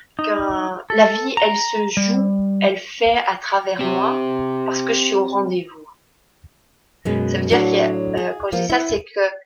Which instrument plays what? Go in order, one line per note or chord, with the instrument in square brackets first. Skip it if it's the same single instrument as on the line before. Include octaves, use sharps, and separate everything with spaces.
[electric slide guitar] D#4
A4
A#5
G3
C4 G4
[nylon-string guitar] F#2 B2 G#3
A2 F#3 D4 F#4
G#4
F3 A#3
E4